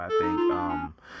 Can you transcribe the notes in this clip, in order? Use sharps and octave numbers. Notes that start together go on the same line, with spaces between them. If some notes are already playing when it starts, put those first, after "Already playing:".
A4
D#4
F4
D4
C#4